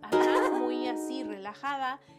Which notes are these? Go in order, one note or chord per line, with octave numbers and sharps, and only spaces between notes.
D#4 F#4 G#4 A#4 B4 D#5